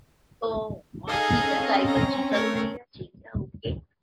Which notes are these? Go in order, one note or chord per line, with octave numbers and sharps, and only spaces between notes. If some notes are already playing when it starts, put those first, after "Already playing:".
D#4 G#4 A4 D#5 F5
C4 C#4
A#5
A3 A#4 C#5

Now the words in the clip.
तो ठीक है लाइफ अच्छी चल रही है, ठीक है ओके